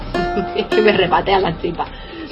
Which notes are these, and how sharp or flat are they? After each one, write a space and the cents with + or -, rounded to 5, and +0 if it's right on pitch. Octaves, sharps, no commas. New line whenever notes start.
F4 +10
F4 +40